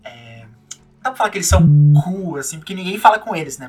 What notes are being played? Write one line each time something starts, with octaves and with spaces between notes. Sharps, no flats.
E2
E3
D3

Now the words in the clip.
É, dá pra falar que eles são cool, assim, porque ninguém fala com eles, né?